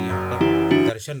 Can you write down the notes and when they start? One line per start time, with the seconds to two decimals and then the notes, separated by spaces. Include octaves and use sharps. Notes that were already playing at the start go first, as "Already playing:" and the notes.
Already playing: F#2
0.10 F#1
0.41 E3 E4 G4
0.71 E3 D4 F#4